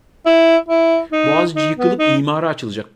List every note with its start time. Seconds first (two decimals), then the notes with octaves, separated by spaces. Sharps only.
0.26 E4
0.69 E4
1.12 D#4
1.56 D#4
1.77 B3
1.99 D#4